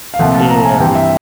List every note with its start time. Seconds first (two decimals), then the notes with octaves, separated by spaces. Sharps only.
0.14 F5
0.19 C2 A#2 F3 A3 C4 F#5
0.34 A5
0.49 A#5
0.65 G#5
0.80 G2 E3 G3 C4 G5
0.95 E5